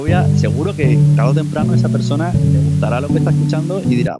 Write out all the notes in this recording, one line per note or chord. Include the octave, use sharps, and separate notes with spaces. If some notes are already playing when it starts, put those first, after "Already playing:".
G2 D3 G3
D3 F#3 B3 D4
B2 F#3 A3
F#2 D3 F#3 C#4
D3 F#3 B3 D4
C#3 E3 B3 D4